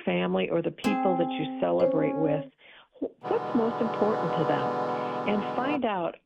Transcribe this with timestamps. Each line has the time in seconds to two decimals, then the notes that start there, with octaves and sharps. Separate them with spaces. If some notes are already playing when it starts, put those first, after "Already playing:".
0.84 C4 G#4
1.80 C#4 C5
3.22 B2 D3 E3 G3 G#3 B3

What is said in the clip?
family or the people that you celebrate with what's most important to them and find out